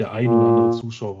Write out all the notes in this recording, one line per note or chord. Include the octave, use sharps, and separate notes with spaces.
A#2